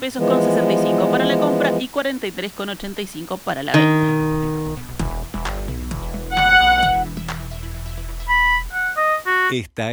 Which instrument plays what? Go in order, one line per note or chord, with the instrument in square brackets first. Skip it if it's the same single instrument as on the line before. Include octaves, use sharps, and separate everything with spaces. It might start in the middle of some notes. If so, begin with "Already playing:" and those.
[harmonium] E3 F3 G#3 B3
[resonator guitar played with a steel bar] D#3
[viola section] F#5
[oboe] B5
F#5
D#5
F#4